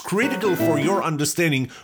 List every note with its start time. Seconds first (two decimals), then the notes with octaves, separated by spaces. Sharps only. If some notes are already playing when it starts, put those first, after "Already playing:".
0.22 F#3 G4 A4 B4 C5
0.44 C4 D4 B4
0.59 A#2 G3 E4 E5 G5
0.82 G#3 B3 F4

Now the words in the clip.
critical for your understanding